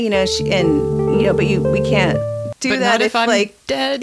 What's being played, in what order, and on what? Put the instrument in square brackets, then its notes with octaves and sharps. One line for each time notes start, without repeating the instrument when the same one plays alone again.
[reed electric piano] D#2 A4
D3 A3
G4
D#2 A4
D3 A3
G4
A4
D#2 A#4
D3 A3
D#2 C5
D3 A3
A2 D5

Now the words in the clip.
You know, sh- and you know, but you we can't do But that if I'm like dead.